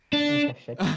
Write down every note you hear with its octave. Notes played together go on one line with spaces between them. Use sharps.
D4